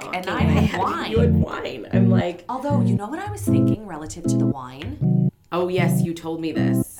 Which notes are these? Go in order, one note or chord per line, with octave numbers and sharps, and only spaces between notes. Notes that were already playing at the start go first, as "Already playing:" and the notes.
F2 D3 F3 A3
F2 D3 F3 A3
A#2 F#3 A#3
A#2 F#3 A#3
B2 G#3 C4 E4
B2 G#3 C4 E4
C3 D#3 F#3
C3 D#3 F#3
B2 G3 C4 E4